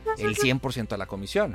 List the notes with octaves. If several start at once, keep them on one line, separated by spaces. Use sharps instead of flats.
A4
G#4
G#4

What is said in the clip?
el 100% de la comisión.